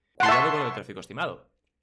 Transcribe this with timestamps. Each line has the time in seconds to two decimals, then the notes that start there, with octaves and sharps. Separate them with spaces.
0.20 F#5
0.23 C6
0.26 A5
0.29 E5
0.32 C#6